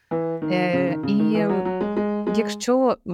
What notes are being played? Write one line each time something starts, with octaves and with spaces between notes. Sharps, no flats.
E3
D#3
C#3
D#3
C#3
D#3
E3
F#3
F#3
G#3
G#3
G#3